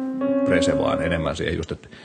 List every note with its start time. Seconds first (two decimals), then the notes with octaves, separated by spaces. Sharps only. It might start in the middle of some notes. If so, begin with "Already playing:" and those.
Already playing: C4
0.21 C#4